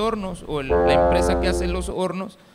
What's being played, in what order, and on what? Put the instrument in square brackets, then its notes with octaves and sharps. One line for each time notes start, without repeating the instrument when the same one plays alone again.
[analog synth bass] B1 [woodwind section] F2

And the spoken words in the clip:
hornos o la empresa que hace los hornos